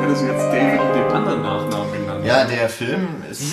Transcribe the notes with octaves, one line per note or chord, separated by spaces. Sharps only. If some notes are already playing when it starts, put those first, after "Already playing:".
Already playing: D3 G3 B3 B4 C5
D5
D#5
F5
G5
F5
C5
G#4
G4
D#3 B3 G#4
B4
C5
D5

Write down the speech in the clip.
Hättest du jetzt David mit dem anderen Nachnamen genannt? Ja, der Film ist.